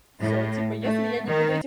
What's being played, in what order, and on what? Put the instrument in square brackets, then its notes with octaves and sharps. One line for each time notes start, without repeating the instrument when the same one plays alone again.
[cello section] A2
A3
D#3